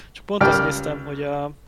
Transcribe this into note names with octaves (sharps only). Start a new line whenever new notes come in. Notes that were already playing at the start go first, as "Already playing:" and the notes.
C#2 G3 D5 G5 F6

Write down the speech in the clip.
Csak pont azt néztem, hogy a